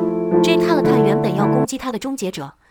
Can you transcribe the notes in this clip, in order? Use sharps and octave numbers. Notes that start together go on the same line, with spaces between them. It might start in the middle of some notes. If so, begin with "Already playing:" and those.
Already playing: F3 A3 E4
F3 A3 E4
D3 A3 E4
D3 A3 E4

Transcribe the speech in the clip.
J 看了看原本要攻击他的终结者。